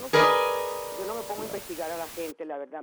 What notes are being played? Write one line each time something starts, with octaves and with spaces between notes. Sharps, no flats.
G#4 A#4 B4 D5 D#5